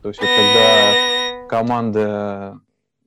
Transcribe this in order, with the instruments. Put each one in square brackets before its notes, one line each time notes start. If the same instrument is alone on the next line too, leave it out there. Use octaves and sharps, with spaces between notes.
[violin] B3 A#6